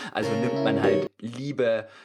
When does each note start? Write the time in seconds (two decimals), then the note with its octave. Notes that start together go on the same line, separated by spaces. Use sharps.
0.23 C#3 C#4 A#4 A5
0.56 E4
0.83 B2 D#3 G3 C#5